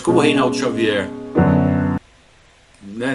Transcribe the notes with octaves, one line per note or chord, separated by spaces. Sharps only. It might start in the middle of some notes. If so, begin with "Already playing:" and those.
B2 G#3 C#4
F#2 D3 F#3 B3 D4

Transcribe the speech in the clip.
como o Reinaldo Xavier né,